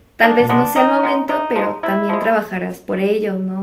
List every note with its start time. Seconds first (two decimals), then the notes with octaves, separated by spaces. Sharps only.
0.23 D#3 D4
0.49 G#3 B3 D4
0.76 D#3 D#4
1.03 G#3 B3
1.29 C3 D#4
1.56 F3 G#3
1.83 C3 E4
2.09 F3 G#3